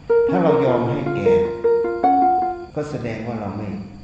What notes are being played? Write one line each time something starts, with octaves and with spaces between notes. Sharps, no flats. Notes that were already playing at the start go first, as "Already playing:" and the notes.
A#4
C#4
A#4
F4
F4
F4
A#4
F4
A#4
F4
C#4 F#5
F4
F4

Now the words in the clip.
ถ้าเรายอมให้แก่ก็แสดงว่าเราไม่